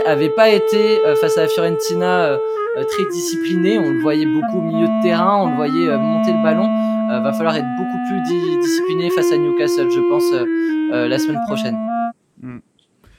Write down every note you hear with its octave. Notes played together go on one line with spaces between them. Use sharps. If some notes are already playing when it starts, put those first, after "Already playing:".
Already playing: A4
A4
A4
G#4
A#4
A4
G#4
F4
E4
D#4
D#4
A#3
A3
A3
B3
C4
A3
B3
F4
F#4
F4
E4
F4
F#4
F4
F#4
F4
F4
E4
D#4
D#4
D#4
A#3
G#3
A3
A3
A#3